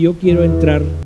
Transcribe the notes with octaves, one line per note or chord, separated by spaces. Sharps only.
E2 E3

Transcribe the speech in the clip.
yo quiero entrar